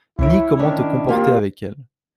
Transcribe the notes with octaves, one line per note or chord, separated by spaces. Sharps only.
C#2 E3 E4 C#5 D7
D#3 C#4 D4 E4
A#3 C4 F4 G4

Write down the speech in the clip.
ni comment te comporter avec elle.